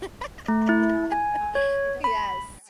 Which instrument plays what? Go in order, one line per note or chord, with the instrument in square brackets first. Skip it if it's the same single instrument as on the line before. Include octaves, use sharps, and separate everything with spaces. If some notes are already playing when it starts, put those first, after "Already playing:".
[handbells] A3
E4
G#5
C#5
B5